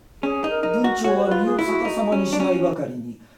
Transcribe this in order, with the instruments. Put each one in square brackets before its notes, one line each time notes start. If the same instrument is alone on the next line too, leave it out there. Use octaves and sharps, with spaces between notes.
[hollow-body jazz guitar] C#4 [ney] G#4
[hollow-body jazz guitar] D#4
[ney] A#4
[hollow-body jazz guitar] D#4
F#4
[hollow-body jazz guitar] F#4 [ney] C#5
[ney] C5
B4
[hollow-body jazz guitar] F4
[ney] G#4
[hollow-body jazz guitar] E4 [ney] F4
[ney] F#4
[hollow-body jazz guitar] D#4 [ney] F#4
[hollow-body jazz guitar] C#4
D4
C#4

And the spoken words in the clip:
文鳥は身を逆さまにしないばかりに